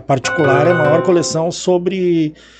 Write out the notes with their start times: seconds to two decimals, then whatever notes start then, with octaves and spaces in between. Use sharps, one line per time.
0.24 C4 F#5
0.39 F#5
0.44 B2
0.54 G5
0.65 C4
0.70 F#5
0.85 C4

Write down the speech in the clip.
Particular é a maior coleção sobre